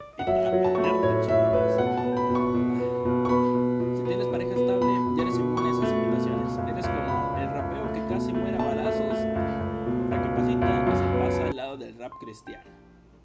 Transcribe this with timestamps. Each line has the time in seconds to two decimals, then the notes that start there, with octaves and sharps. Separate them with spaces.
0.19 F#5
0.27 F#3 E5
0.46 F#5
0.53 F#3
0.64 A5
0.75 A3 C#6
0.84 B5
1.03 A2 C#5
1.28 A2 E5
1.53 A2 B4
1.78 B2 F#5
1.97 A5
2.04 B3
2.17 B5
2.30 B2
2.35 C#6
2.54 B2
2.79 B3
3.05 B2
3.25 C#6
3.29 B3 B5
3.55 B2
3.80 B2
4.05 B3
4.30 B3
4.56 B3
4.81 B2 B5
5.06 B2
5.19 C#6
5.32 B2
5.57 B2 C#6
5.82 A3
6.07 B2
6.33 C#2
6.58 C#2
6.83 C#2
7.08 C#2 B5
7.34 C#2
7.59 C#2
7.84 A3
8.10 B2
8.34 A3
8.59 A3 A5
8.85 A3
9.10 A3
9.35 C#2
9.60 C#2
9.86 B2
10.11 C#2
10.37 B2
10.62 C#2
10.87 F#2
11.12 B3